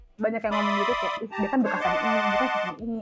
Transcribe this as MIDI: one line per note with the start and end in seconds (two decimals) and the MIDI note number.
0.51 1.16 74
0.51 1.16 76
0.51 1.16 83
0.51 1.16 84
0.51 1.16 86
0.51 1.16 87
1.31 1.54 67
1.31 1.54 81
1.31 1.54 82
1.64 1.80 62
1.64 1.80 72
1.64 1.80 73
1.81 2.69 75
1.81 2.69 78
1.81 2.69 81
1.81 2.69 84
1.81 2.69 86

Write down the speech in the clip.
banyak yang ngomong gitu kayak ih dia kan bekasannya ini, dia kan bekasannya ini.